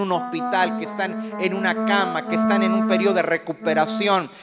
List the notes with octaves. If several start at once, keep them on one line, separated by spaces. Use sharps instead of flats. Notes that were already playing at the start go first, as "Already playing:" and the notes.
B3
B3
A3
G#3
A3
G#3
A3
A3
A3
B3
A3
A3
A3